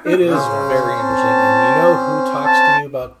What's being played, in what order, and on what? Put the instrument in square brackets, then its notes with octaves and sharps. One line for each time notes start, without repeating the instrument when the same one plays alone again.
[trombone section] C#3 [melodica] C#4 C5
[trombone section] C4 [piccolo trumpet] A5
[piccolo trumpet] A5